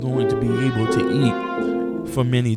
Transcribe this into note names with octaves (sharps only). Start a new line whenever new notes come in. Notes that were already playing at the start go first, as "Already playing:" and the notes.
Already playing: A#3 C#4 E4 G#4
C#4 E4 G4 G#4
F#3 F#4
A3 C4 F4 A#4
F#3 F4
A3 C4 F4 A#4
E3